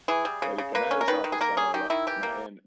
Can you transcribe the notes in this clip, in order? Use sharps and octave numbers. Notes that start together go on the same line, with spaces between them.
E3 G#4
G3
C#3
C#3
A#3 B4
C#4
A#4
D#3 B4
D#3
G#4
A#3 A#4
C#4 G#4
D#3 G4
D#3 E4
E3 G4
A#3